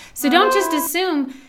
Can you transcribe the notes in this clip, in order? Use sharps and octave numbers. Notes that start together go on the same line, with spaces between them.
B3
C5
E4